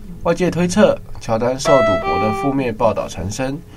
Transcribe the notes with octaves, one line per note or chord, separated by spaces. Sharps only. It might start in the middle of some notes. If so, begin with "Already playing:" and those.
E5
G4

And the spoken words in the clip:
外界推测，乔丹受赌博的负面报道缠身，